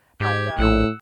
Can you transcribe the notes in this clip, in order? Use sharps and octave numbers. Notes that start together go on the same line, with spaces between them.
G#2 G4 G#6
A#1 A2 F#5 E6